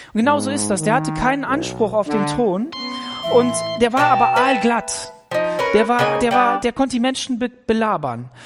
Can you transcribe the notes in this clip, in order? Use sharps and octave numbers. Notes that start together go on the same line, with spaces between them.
G#2
D#3
B1
D3
B3 C#4 C6
A2 E3 E5
B2 G5 A5 A#5
B4 E5 A5
F3 D#4
C#4 A#4 B4
C#3 A#3 D#4 G#5
G3 D4 D5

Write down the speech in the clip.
Und genauso ist das. Der hatte keinen Anspruch auf den Thron und der war aber aalglatt. Der war, der war, der konnte die Menschen be belabern.